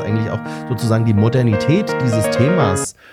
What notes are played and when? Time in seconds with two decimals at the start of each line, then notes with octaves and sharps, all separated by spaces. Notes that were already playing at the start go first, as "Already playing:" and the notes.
Already playing: D#3 A#4
0.10 A#3
0.45 D#3
0.81 A#3
1.17 D#3 A#4
1.52 A#3 C5
1.88 D#3 A#4
2.13 D#5
2.24 A#3 C#5
2.36 C5
2.48 A#4
2.60 C#3 G#4